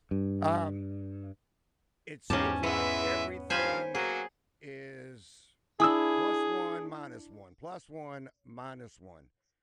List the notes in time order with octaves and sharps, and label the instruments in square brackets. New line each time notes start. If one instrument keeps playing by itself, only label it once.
[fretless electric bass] G2
[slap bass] E2 G#2 [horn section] A#3 G4 [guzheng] C#4 A5
[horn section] E3 G#3 E5 [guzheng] B3
[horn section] G2 F3 F5 [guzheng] C5 G#5 B5
[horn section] F#3 A#3 F#4 [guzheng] G#4
[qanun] D4 E4 [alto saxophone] G#4 [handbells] G#5 D#6 E6